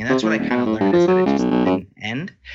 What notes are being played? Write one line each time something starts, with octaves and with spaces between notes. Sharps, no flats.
C3
A2
D#1
B2
A2
G2
F3
F#3
C#2
B1
B1
F#2